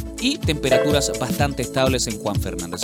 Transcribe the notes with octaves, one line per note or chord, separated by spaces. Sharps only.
A4 C5 C#5 E5